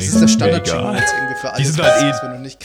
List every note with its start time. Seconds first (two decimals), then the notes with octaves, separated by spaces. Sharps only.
0.12 A3 C#5
0.43 B4 D5 F5
0.98 G#4 G#5
1.82 C#5 D#5 F#5 G5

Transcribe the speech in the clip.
Das ist der Standard-Jingle jetzt irgendwie für Die sind halt eh, was wir noch nicht